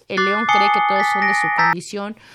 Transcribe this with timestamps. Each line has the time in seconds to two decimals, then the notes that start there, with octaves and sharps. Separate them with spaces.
0.17 D6 F#6 A6 C7
0.49 G#5 A5 D#6 C7 C#7 G7
0.96 A6 B6
1.22 A#6 D7
1.58 A5 A#5 E6 G6 A6 B6